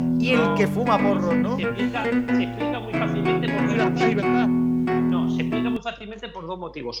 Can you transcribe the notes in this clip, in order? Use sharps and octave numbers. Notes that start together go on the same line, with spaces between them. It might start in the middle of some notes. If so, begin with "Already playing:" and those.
Already playing: E2 B2
G2 D3 A#3
C#4
G2 D3 B3
B3
A#2 A#3
B3
C#4
A#3
B3
A#2 B3
D4
E2 C#3 E3 E4
F#4
C#4
E2 C#3 E3 B3
F#4
F#4
E2 B2 F#4
E2 B2 F#4
B2 E4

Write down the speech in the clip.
y el que fuma porros no. Se explica, se explica muy fácilmente por dos Libertad, motivos. libertad. No, se explica muy fácilmente por dos motivos.